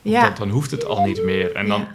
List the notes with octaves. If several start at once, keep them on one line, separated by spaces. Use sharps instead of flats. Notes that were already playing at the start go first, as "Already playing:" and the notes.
A#4
G#4
F5
E4
A4